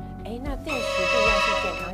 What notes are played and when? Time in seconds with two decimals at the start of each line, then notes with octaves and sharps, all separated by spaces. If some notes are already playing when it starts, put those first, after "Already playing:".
0.68 C#5 D#5 B5 E6